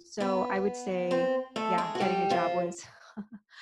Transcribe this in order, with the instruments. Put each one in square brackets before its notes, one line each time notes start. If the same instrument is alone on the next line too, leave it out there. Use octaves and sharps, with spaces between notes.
[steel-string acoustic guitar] B3 B4
C4 C5
A3 A4
G#3 G#4
F#4
G3 G4
F3 F4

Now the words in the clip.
So I would say, yeah, getting a job was